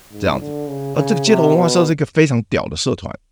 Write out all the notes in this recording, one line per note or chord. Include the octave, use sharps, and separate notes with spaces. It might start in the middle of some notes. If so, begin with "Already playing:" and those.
G#2
D3
C#3
C#3
C3
B2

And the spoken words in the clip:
这样子。而这个街头文化社是一个非常屌的社团，